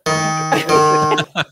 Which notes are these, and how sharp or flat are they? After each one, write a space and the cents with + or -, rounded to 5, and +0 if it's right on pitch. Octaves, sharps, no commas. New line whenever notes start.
D#3 +20
D#3 -30